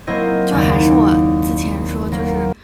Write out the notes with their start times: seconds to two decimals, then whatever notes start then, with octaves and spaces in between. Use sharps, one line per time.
0.07 F#3 A#3 C4 E4 C5 D#5
0.52 F#1 D#2 D#4 D5
2.12 F#3 A#3